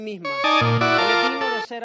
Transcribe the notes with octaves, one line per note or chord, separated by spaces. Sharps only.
C#5
D#4 D5 G#5 A5
A#2
E4 F#4 D5
F4 A#4 A5 D6
A4